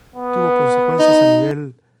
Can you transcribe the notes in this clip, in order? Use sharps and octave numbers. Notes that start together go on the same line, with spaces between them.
B3
D#4